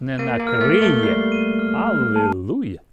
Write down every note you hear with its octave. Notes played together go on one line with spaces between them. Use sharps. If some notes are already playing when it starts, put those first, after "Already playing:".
A#3 D#7
A#3
F6
A3
G7
A3
G3 C7
D#7
F6
F6
A5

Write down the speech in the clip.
не накриє. Аллилуйя!